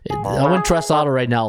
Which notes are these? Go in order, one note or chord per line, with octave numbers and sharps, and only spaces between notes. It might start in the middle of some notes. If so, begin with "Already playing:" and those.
G#4
G2
C#3
G#4
G#4
D3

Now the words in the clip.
I wouldn't trust Ottawa right now.